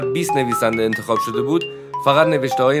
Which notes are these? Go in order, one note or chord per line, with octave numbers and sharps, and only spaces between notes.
G4
G#5
E6
C#7
A#6
C#6
G#4
F7
B5
B5
C5
G5